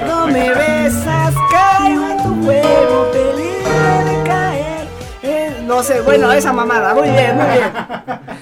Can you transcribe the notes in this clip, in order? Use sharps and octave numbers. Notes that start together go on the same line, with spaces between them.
F5
F#6
A#3
F2
C#3
C#6
G5
D4
G5
A2
B3 C4 D#4
G2 D#3 G4 A#4
C#5
G3 A4
F#5
B2 C4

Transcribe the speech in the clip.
conozco, me besas, caigo en tu juego, peligro de caer. Eh, no sé, bueno, esa mamada. Muy bien, muy bien.